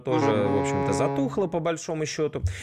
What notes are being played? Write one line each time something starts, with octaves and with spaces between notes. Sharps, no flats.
D#3
C#3
A#2
C#3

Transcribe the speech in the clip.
тоже, в общем-то, затухло по большому счету.